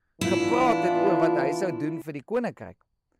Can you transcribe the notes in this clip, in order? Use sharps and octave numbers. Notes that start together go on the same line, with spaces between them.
E3 B3 D4 E4 F4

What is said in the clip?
gepraat het oor wat hy sou doen vir die koninkryk.